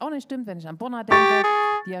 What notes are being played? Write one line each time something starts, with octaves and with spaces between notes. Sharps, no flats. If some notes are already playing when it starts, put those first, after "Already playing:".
G4 C#6 A6
G#4